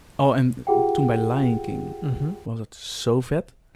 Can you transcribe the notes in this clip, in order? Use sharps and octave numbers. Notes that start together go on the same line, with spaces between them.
F4 G4 G#4 F#5 G5